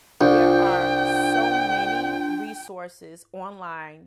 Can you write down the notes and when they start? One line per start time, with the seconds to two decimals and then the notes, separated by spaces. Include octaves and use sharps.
0.21 C2 D4 F4 G5 G6